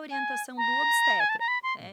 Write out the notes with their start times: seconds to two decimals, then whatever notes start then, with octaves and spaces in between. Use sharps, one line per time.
0.11 G#5
0.57 A#5
1.20 G#5
1.29 A5
1.39 A#5
1.48 B5
1.63 C6